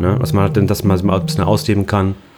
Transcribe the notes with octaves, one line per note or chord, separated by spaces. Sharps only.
A#2
C3
D#3
D#3
C3
F3
F3
D#3
D#3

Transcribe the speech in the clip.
Ne? Dass man halt, dass man mal ein bisschen ausleben kann.